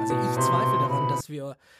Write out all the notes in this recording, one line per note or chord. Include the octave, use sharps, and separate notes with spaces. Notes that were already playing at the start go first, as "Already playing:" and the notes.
Already playing: A2 A5
B2
C3 C6
B5